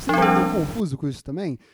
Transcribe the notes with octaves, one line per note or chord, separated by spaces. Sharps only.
F3 G3 C4 D4